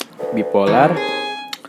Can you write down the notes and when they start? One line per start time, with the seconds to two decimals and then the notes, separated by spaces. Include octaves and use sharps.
0.19 D2 B4
0.67 D#2 D#3 E3 C4 D4 D#4
0.97 G#4 G#5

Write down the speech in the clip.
bipolar